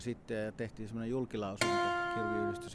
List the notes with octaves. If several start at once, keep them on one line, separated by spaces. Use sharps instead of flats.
F4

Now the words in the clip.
sitten ja tehtiin semmoinen julkilausuma, kirurgiyhdistys